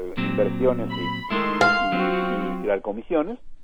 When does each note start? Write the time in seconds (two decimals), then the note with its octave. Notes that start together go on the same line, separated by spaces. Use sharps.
0.17 A#2 F#3 C4
0.92 B5
1.30 D#3 G#3 A3 E4 C6
1.61 F5
1.92 F#3 C4 F4 F#4